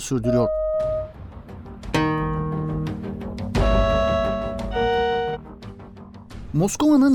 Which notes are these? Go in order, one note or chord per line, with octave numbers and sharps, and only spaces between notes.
D#5
D#3
C#5 E5
A#4 F#5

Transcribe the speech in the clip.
sürdürüyor. Moskova'nın